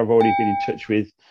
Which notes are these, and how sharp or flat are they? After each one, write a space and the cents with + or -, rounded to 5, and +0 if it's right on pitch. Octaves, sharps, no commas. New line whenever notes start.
G5 +30